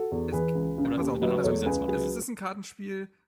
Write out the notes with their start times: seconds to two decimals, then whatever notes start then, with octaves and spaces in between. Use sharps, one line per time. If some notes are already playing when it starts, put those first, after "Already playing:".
Already playing: F#4 A4
0.11 E2
0.32 E3 G#4 B4
0.55 C#2
0.78 C#3
0.99 D#2
1.21 F#3 B4 D#5
1.43 E2 A4 C#5
1.65 C#2 G#4 B4
1.87 F#3 G#4 B4